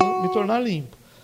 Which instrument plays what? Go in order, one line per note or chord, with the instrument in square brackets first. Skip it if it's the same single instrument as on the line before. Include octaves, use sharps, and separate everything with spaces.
[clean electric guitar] F#4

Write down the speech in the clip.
me tornar limpo.